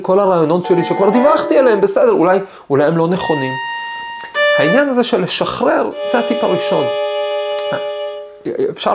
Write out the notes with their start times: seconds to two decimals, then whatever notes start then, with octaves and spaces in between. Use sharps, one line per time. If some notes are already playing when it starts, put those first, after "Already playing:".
0.64 A#4 C5 F#5 A5
0.78 A3 A5 A#6 C7
0.95 C5 F#5 G5 A5
1.12 D#4 D5 D#5 B5 A6 B6
1.26 E4 F4 G#4
1.54 E4 F4 A5
3.20 A#5
4.34 D5
5.94 G#4 D5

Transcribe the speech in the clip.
כל הרעיונות שלי שכבר דיווחתי עליהם, בסדר, אולי, אולי הם לא נכונים. העניין הזה של לשחרר, זה הטיפ הראשון. אפשר